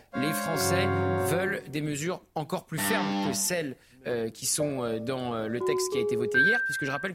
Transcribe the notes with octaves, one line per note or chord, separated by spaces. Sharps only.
G#3 D4 C5 C#5 F5
G2 C#3 E3 F#3
G2
D5
F#4
G#4
G6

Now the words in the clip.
les Français veulent des mesures encore plus fermes que celles euh, qui sont euh, dans euh, le texte qui a été voté hier, puisque je rappelle